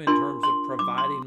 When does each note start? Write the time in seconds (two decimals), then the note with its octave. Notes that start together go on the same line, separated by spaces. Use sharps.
0.07 D4 F4 A#4 C6
0.43 C6
0.79 D6
0.98 C6